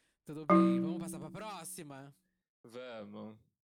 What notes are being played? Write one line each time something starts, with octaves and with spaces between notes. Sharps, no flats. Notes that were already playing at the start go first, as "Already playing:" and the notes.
F#3 E4